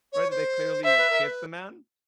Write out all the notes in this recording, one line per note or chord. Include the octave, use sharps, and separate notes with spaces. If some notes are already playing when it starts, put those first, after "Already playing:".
C#5
C5
C5 E5
B4
A#4
B4